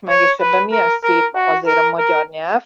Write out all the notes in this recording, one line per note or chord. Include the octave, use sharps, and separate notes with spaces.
C#5
B4
A#4
A#4
F#4
A#4
A#4